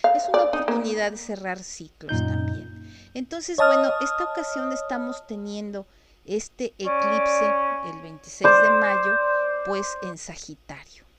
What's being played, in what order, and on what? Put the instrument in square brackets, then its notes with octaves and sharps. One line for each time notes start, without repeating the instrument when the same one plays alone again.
[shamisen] F5
D5
D#4
A#3
[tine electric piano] F#2 A#2 D#4 G6
[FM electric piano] C#5 D#5 A5 D#6 F6
[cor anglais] C#4 [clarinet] D5
[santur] C5 D5